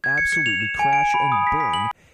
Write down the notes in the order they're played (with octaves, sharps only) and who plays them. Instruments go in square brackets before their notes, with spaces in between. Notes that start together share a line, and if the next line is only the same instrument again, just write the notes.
[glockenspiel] G#6
C#7
C#7
F7
E7
G#5
D7
B5
D#6
B6
B6
F#7